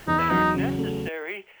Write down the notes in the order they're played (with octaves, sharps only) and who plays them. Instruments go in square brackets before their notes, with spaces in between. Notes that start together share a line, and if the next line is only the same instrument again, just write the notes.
[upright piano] E2 [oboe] D#4
[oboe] E4
[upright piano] F#3 [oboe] D#4
[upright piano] C#3
A3